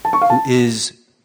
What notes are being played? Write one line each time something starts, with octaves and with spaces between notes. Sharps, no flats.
A5
C#6
F5
A5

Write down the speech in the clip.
who is